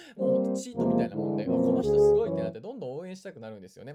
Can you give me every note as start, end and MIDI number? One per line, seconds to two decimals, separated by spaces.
0.19 0.57 55
0.19 0.57 58
0.19 0.57 60
0.19 0.57 72
0.76 1.02 40
0.76 1.02 48
0.76 1.02 53
0.76 1.02 56
0.76 1.02 58
1.13 1.40 44
1.13 1.40 50
1.13 1.40 52
1.45 1.79 42
1.45 1.79 47
1.45 1.79 53
1.45 1.79 58
1.45 1.79 60
1.83 2.16 38
1.83 2.16 68
2.24 2.47 42
2.24 2.47 52
2.24 2.47 64
2.24 2.47 73